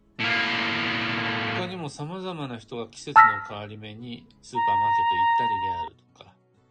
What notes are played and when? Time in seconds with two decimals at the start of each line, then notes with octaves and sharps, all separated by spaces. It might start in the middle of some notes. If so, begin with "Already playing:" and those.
0.20 A2 A#3
3.16 A5 E6 F6 A#6 B6
4.55 A#5